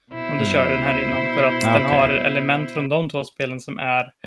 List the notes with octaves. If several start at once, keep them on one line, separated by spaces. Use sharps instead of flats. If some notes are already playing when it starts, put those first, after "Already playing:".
B2 E4 C5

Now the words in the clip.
om du kör Mm. den här innan. För att Ah, den har element från de två spelen som är